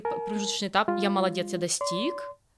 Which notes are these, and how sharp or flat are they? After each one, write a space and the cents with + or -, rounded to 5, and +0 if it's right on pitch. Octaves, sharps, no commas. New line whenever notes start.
A#4 +0 G#5 +40
G3 +45 F4 +0
D5 -45 C6 -30